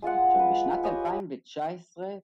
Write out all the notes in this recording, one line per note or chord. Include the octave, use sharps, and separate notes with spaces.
G#3 F4 F5 F#5
B4
G4 C#5 D#5 G#5